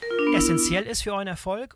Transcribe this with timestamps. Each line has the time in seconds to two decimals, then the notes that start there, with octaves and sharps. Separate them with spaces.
0.02 A#4
0.11 F4
0.19 D4
0.27 B3
0.35 E4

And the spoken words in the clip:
essentiell ist für euren Erfolg?